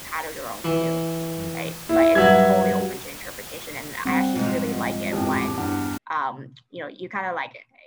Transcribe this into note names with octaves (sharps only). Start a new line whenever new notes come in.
E3
E4
G2 F#3 E5 G#6
G3 C4 F#5
G#2 F3
A1 F2 G4
E2 G2 F#5